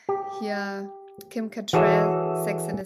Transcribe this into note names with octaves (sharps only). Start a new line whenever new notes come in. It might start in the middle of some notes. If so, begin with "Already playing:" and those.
G4
E3 F#4 G#4 A4 C#5 E5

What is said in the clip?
hier Kim Cattrall, Sex in the